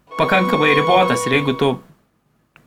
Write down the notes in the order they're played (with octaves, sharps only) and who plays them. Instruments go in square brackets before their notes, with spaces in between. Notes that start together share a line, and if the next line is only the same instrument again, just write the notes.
[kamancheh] B4 C#6